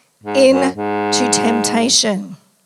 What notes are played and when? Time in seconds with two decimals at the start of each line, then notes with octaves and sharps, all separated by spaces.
0.24 G#2
0.50 F#2
0.75 G#2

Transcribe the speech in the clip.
into temptation.